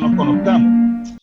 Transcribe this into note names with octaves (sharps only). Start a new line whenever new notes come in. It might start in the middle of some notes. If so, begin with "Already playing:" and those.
A#3
F#3
D4
G3
A#3